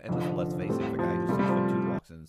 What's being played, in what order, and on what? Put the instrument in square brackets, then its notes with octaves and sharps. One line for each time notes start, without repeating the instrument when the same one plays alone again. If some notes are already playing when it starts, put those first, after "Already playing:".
[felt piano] F1 F2 D3 F3
A2 G3 C4 A4
[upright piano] F3
[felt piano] C3 A3 F4 A4 [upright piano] G3
[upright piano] G3
F3